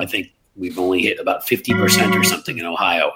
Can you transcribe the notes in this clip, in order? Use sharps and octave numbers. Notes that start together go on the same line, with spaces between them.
G#2 F#3 F5 B5 C#6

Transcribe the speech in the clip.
I think we've only hit about fifty percent or something in Ohio.